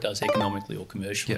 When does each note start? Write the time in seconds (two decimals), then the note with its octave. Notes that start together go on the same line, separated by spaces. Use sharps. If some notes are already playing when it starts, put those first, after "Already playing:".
0.22 A5
0.28 D5
0.34 C5
0.40 A5